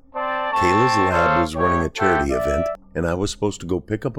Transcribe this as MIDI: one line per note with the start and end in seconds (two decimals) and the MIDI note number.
0.15 0.49 60
0.15 0.49 72
0.15 0.49 74
0.15 0.49 81
0.52 1.07 57
0.52 1.07 60
0.52 1.07 81
0.52 1.07 85
1.11 1.41 68
1.11 1.41 69
1.11 1.41 72
1.11 1.41 73
1.11 1.41 77
1.55 1.81 56
1.55 1.81 57
1.55 1.81 67
1.55 1.81 73
1.98 2.19 66
1.98 2.19 67
1.98 2.19 69
1.98 2.19 72
1.98 2.19 76
1.98 2.19 79
2.30 2.71 74
2.30 2.71 76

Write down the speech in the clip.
Kayla's lab was running a charity event, and I was supposed to go pick up